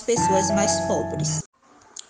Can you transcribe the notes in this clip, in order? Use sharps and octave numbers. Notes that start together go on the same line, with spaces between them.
F#2 E3 A5
G#5
E5
G#5
D#3